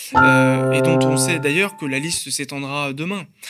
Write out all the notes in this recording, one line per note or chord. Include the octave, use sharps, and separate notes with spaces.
C3 C4 A5 E6 F6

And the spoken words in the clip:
euh, et dont on sait d'ailleurs que la liste s'étendra demain.